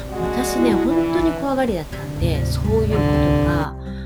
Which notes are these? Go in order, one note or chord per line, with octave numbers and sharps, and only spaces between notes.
G#3 F#4
E4
E3
D2 G#2 C3
D3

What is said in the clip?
私ね本当に怖がりだったんでそういうことが